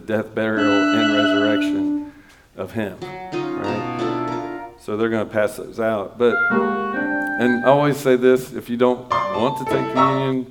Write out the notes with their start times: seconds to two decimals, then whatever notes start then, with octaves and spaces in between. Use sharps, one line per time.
0.57 D4 E5 F#6
3.02 F#3
3.32 C#4 D#4 F4 D#5
3.64 B2 A5 A#5
3.99 D4 E4 F4 A4
4.28 F4 A#4
6.31 F5
6.50 G#3 A#3 F#4 G4
6.94 C4 D4 G5
9.11 D5 C6 D6
9.34 A5
9.67 E4 A4
9.96 D5 E5 A#5 C#6 E6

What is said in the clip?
death, burial, and resurrection of Him, right? So they're going to pass those out. But, and I always say this if you don't want to take communion,